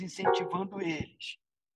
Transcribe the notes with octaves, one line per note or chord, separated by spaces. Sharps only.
F#4 G4 A#4 C5 F#5 G#5